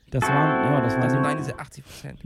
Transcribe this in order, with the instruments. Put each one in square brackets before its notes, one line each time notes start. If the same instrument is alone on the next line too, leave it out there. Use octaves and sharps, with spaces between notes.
[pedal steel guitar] C4 E4 F#4 A4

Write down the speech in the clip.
Das waren, ja, das waren Das sind dem- deine 80 Prozent.